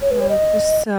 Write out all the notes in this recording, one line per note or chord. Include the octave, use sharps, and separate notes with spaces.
C#5
B4
C#5
D#5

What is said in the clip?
Tas,